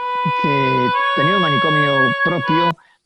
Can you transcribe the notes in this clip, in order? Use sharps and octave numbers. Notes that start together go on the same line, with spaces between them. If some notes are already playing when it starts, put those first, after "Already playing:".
Already playing: B4
C#5
B4